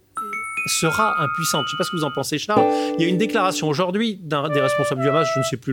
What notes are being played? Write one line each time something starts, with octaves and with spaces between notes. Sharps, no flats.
E6
C#7
D#7
F6
D#6
F#7
D4 A4 B4 G5
D5
E5